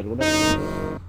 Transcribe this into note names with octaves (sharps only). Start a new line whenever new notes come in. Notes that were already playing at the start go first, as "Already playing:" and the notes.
F#1 F#2 D#3 D#4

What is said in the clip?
Alguna cosa así.